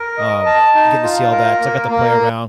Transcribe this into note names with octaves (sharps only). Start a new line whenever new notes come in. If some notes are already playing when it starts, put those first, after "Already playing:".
Already playing: A#4
D#5
A5
D#4
F4
A#4
A#3
A#3